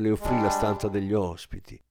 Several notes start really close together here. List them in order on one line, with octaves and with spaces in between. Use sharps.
G#3 D4 G3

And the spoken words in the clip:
le offrì la stanza degli ospiti,